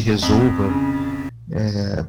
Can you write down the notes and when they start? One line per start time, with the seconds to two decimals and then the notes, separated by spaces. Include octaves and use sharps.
0.22 F2
0.69 C#3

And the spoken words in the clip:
resolva é,